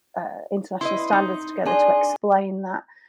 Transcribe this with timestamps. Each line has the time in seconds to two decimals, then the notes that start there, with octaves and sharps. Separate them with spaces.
0.81 E4 B4 D#5 C6
1.13 D#4
1.65 D4 G#4 G#5 C6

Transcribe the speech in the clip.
uh, international standards together to explain that.